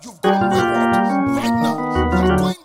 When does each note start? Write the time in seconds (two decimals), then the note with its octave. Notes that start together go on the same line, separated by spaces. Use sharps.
0.24 G3 F#4 G#4
0.41 A#2 F4
0.52 F#4
0.58 A#2 F4 G4
0.75 A#3
0.92 G3
1.10 C#4
1.26 A#2
1.43 A#3
1.61 D#3
1.78 B3
1.95 D#2 F#4
2.12 F#3 F4
2.23 F#4
2.29 D3 F4 G4